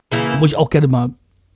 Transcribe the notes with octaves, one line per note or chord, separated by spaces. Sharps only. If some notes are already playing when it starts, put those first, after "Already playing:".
C#3 E3 A#3 E4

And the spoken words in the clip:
wo ich auch gerne mal,